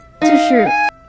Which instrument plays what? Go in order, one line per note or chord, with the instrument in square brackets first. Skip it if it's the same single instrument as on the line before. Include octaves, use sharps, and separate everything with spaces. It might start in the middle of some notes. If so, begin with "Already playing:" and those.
[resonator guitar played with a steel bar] D#4 [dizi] F5
[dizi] G#5